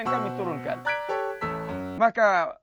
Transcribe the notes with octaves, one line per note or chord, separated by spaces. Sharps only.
B2 C5 F#5 C#6 E6
D5 A#5 F#6 G#6 B6 D7
G4 A4 C#5
A1 A3 E6 B6
F#2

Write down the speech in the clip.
yang kami turunkan. Maka